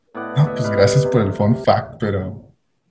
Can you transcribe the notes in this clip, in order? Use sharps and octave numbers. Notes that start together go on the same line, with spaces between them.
A2 B3 D5 F#5
D#5 E5 F#5
G3 B4 F5
C3